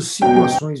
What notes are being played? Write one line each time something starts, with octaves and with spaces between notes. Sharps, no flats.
B2 F#3 G5
G5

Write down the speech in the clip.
situações